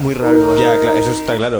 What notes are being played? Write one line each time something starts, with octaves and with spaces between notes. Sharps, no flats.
D#4 A#4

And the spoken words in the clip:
muy raro, va a Ya, claro, eso está claro.